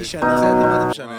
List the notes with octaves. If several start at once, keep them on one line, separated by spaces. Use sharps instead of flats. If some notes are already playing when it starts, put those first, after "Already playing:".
B2 D#4
F#3
B2